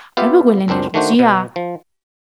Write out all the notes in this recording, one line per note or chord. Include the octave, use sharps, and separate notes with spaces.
B3 F4 G4 D5 E5 F5
C#2 F#2 C4 D4 C5
D#3 A3 D4 F#4 C5
B2
F3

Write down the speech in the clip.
proprio quell'energia